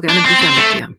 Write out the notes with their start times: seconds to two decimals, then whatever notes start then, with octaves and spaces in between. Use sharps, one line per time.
0.09 D4
0.25 C4
0.41 C4
0.57 A3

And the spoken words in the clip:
gerne Bücher mit dir.